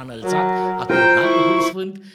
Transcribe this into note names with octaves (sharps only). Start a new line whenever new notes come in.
F#3 A#4
F4 A#4 C5 G5 A#5
E4 C#6